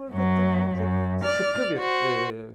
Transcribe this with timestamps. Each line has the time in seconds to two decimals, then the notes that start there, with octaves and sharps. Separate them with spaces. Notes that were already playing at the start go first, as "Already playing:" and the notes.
0.11 F#2 F#3
0.76 F#2
1.25 D5 F6
1.78 F#4 C5